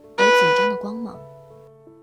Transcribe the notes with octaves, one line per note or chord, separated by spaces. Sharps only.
B4